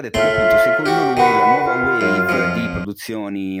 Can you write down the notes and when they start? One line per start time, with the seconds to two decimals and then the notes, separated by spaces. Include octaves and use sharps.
0.14 A2 A3 F4 E5 C6
0.86 F#4 G4 G5
1.17 D#3 F#4 B4 F#5
1.63 F4
2.01 F#2
2.29 F2 F3